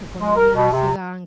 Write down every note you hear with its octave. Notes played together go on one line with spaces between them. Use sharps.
G#3
A#4
B2
C3